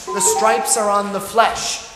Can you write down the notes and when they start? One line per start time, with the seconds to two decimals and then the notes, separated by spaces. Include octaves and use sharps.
0.07 F#4
0.17 A#5
0.26 A4
0.36 G5
0.45 G#5